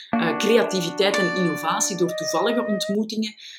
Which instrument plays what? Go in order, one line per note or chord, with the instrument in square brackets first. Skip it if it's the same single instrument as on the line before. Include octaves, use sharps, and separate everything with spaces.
[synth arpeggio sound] A#3 [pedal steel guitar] D4 F#4
[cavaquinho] D5
[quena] D#5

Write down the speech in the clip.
eh, creativiteit en innovatie door toevallige ontmoetingen,